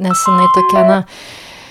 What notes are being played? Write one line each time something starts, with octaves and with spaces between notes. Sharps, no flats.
E6
C6
C6
F#4
E5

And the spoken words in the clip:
nes jinai tokia, na,